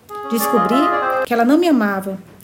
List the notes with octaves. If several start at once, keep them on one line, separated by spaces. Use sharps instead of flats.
G#4
C#4
G#4 D5
F4 D#5
F4 E5
D#5
G#4
D5
C4 C5